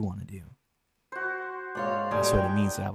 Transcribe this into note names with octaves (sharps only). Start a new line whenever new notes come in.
F#4 C5
G#2 C#5 D5 F5 C6
A2 G3 D#4 G#5 D6
G5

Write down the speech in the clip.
want to do. That's what it means to have